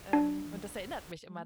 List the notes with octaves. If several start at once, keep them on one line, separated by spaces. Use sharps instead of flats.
D4